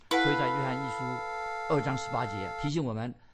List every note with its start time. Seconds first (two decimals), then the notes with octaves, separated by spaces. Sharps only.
0.11 E4 A4 B4 F5 F#5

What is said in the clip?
所以在约翰一书。二章十八节提醒我们：